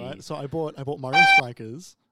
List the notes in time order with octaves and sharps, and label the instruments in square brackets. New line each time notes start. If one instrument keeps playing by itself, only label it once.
[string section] G5